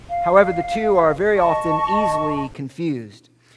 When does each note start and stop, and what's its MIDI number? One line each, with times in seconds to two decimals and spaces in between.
0.09 1.14 77
1.35 2.43 75
1.35 2.43 81
1.35 2.43 85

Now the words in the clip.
However, the two are very often easily confused.